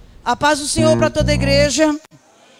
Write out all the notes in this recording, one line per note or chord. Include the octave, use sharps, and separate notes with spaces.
A#2
B1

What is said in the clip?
A paz do Senhor para toda a igreja.